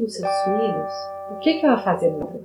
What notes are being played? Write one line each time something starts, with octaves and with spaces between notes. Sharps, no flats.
D5 G5 D6